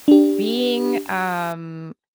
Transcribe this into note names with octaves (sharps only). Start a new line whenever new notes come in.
D4 G4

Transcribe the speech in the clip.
being um